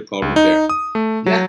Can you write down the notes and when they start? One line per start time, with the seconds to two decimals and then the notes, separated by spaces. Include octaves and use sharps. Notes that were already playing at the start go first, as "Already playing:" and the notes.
0.22 C#2
0.36 D#4
0.69 D#6
0.95 A3
1.26 F#3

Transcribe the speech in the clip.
problem there. Yes,